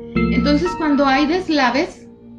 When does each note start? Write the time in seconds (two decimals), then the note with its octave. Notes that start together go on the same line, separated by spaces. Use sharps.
0.15 C2 F3 A3 A#3 E6 C7
0.65 A#5 E6